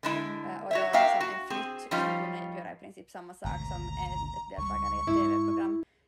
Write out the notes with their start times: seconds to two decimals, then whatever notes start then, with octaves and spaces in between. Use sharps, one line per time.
0.03 D3 G#3 E4
0.71 F#4 C#5 E5
0.93 A#3 F#4 E5 F5 G5
1.20 F#4
1.50 C4 G#4
1.91 F3 G3 C#4 D#4 F4
3.44 G#1 D2 B2 A#5
4.58 C#2 G3 C#6
5.07 G#2 E4